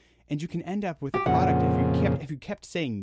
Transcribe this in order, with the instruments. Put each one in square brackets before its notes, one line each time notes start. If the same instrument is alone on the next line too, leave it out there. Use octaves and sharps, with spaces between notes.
[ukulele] G4
[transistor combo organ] F2 A#2 C#3 [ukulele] F#5